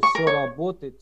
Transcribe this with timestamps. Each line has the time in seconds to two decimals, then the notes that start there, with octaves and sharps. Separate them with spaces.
0.03 C#6
0.15 A#4
0.27 C#5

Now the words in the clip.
все работает,